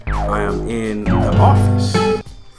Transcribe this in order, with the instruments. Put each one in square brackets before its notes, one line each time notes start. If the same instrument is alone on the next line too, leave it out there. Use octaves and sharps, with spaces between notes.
[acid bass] G#1
[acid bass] F1 [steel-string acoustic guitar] F#2 A#2
[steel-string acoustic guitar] G2 B2
[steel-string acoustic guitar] G3 G#5 [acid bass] A4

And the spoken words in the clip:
I am in the office.